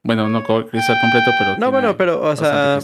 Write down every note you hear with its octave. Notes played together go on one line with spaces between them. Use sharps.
C#5
G5
G5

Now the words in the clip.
Bueno, no cristal completo, pero. No, bueno, pero, o sea, cristal.